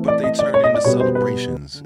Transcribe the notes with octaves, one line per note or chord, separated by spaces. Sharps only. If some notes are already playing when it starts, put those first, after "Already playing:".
Already playing: E3 A3 C4
D5
D#5
D5
C#5
D#5
D5
B2 G3 B3 C#5
C5
B4